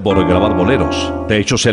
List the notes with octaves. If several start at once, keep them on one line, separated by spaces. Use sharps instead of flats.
E2 C3 C#4 D4 F4 D6